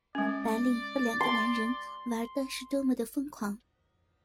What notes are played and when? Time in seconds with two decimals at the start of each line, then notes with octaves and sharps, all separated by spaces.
0.15 G#3 C#4 D5
1.21 C6